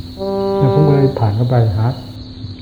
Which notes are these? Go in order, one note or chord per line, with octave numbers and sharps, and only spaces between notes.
G3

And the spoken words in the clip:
แล้วผมก็เลยผ่านเข้าไปหา